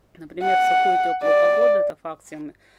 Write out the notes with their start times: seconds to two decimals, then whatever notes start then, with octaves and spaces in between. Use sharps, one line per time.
0.43 F#5
1.23 D5